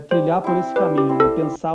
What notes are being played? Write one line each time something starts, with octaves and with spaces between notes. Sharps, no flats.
G3 C5
C4 E4
G3 B4
G4
C4 E4
A4